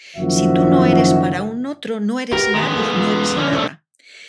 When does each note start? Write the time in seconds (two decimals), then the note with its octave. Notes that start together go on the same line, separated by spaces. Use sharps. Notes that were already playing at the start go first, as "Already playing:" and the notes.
0.17 F#1 D#3 F3 F#4 E5
2.33 F#4 G4 A#4 B4
2.54 D#3 G#3 B3
2.76 A3 A#3
2.95 F4
3.37 D3 C#4 D4
3.53 C2 A3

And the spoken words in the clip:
Si tú no eres para un otro, no eres nadie, no eres nada.